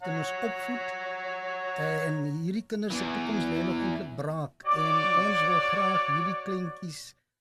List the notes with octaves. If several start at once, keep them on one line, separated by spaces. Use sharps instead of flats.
C#5 F#5 A#5
E2 E3
F#4 C#5 D5 D6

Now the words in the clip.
kinders opvoed. Uh, en hierdie kinders se toekoms lê nog eintlik braak en hmm. ons wil graag hierdie kleintjies